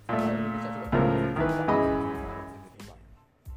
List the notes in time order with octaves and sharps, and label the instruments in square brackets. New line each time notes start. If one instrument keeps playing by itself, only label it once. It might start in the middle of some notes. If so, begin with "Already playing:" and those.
[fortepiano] A#2 A3
C#2 A2 F3 A3 F4 A#4
D#3 E3 B4
F#2 E3 G#3 D#5 B5